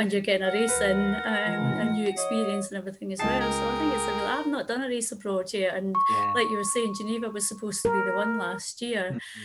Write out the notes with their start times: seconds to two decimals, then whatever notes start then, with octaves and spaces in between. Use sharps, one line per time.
0.44 A#4 F#5
0.68 D2 E3 B4
1.47 E3 F3 G#3
2.17 C#5 D#5
3.20 C#2 G#4 D#5 G5 A5 C7
3.41 A#4
5.95 C#6
7.85 A#4